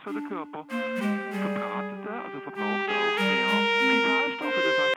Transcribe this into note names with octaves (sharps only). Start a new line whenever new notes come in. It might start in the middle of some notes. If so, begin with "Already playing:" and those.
D4
A#3 C5
G3
G#3 G4
G3 G#4
G4
G#3 G4
G#4
G3 A#4
G#3
C4
D4 C5
G4